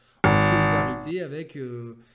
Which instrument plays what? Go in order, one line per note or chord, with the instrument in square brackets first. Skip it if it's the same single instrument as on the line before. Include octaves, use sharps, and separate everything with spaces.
[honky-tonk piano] G#1